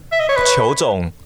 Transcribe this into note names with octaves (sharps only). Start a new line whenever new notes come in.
E5
D#5
C#5
B4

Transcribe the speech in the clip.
球种。